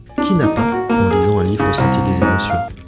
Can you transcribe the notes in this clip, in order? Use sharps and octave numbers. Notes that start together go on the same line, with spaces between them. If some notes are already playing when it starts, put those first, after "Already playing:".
D4
D#4
A#3
F#4
A#3
G#4
C#3
C2
G#2
F5